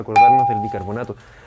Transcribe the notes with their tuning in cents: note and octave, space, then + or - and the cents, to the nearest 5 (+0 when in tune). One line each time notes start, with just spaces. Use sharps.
G5 +45